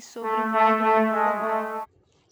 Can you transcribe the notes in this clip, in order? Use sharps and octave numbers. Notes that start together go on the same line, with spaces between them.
A3
A3
A3
G#3
A3